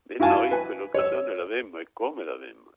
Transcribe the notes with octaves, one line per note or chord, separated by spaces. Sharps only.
E4 F#4 F5 G#5 A5
B4 G#5
C#5 E6